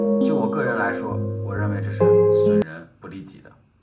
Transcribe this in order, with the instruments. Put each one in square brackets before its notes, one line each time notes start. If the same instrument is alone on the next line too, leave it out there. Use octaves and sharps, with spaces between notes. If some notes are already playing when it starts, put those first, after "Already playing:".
Already playing: [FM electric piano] G#3 F4 [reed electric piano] A#4 C#5
[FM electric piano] C4
C5
G#2
G#2
[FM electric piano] F3 [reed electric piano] G#4 C5
[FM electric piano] G#3